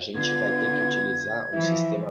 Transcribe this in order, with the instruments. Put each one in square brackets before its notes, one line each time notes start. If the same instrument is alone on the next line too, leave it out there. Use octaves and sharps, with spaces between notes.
[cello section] D3 F4 [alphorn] B3 [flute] G#6
[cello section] E3 F3 [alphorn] E4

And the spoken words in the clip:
gente vai ter que utilizar um sistema